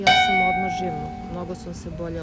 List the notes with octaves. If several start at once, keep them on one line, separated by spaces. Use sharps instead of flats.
F#5 G5